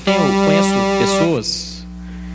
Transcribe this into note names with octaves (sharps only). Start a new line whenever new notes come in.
G3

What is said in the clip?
tenho, conheço pessoas